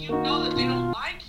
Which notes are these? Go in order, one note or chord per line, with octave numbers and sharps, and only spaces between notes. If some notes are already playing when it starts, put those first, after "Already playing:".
Already playing: D#3
A#3 D#4 F#4
F4
B2